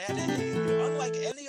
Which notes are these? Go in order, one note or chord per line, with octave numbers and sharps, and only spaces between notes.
C3 G4
E4
D4 G4
E4 A4
E3 A3
E4 A4